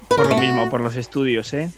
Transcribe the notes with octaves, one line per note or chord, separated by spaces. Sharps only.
B4
A#4
C#4
A3
F#4